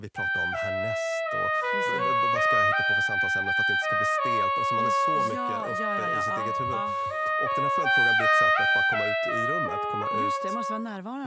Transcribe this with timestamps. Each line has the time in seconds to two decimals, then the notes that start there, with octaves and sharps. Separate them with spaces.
0.17 G5
0.54 E5
1.27 D#5
1.63 B4
1.99 C#5
2.36 D#5
2.72 G5
3.09 G5
3.45 G5
3.83 D#5
4.18 C#5
5.28 C#5
5.64 D#5
6.01 D#5
6.37 C#5
7.11 D#5
7.47 C#5
7.84 G5
8.20 D#5
8.57 G5
8.93 E5
9.29 D#5
9.67 G#4
10.03 C#5
10.39 C#5